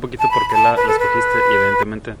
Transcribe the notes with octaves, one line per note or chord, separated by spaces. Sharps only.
A5
B5
B5
A5
B4
A4
B4